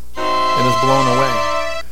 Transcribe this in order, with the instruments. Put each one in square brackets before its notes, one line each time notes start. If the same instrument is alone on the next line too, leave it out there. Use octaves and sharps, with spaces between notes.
[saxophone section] F#3 C4 D#4 [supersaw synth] E5 [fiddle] C6
[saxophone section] D#4 D5